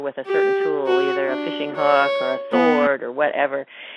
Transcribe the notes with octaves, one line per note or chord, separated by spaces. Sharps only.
G4
F#4
D4
C#5
B3